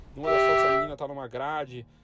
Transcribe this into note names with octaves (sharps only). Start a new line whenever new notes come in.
G4 E5